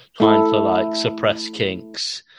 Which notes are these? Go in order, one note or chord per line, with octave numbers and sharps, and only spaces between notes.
A3 E4 A4